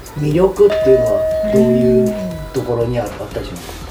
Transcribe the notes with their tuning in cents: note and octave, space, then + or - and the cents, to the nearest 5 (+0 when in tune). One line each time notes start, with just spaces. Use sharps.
D#5 +25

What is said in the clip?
魅力っていうのはどういうところにあったりしますか？